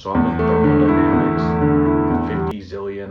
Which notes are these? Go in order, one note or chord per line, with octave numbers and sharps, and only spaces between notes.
E2
A3
D3
E4
E2
A3
D3
E4
E2
G3